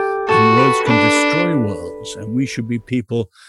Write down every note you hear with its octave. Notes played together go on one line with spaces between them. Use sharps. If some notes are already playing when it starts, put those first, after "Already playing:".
Already playing: G4 A4
F#4 A4
B4
D4 B4
B4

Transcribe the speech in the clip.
and words can destroy worlds. And we should be people